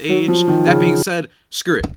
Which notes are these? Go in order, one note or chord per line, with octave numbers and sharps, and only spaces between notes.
F#3
F3
D#3
C#3